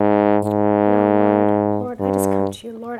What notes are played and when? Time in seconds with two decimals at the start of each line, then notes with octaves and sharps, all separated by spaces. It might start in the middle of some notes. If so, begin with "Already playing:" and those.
Already playing: G#2
0.44 G#2
2.00 G2